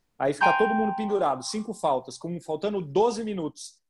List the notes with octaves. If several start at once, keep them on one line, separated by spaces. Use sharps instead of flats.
G5 G#5 A#5 C6 G6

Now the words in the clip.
aí fica todo mundo pendurado, cinco faltas, faltando 12 minutos.